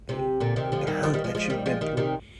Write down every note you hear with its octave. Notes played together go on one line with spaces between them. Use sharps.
C3
A#2 D3
C3 D#3
D3 F3
D#3 G3
D3 F3
D#3 G3
F3 G#3
F3 G#3
D#3 G3
F3 G#3
D#3 G3
C3 D#3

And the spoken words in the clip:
the the hurt that you've been through.